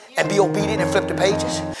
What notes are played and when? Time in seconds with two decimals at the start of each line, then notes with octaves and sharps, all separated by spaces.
0.24 D#3 C5
0.42 D#3
0.59 F2
0.77 F2 C#5
0.95 D#3
1.12 D#3
1.30 F2 D#5
1.48 F2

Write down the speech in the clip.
and be obedient and flip the pages.